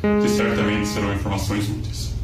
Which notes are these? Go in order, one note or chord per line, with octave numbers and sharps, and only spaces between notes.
G#3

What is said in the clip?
que certamente serão informações úteis.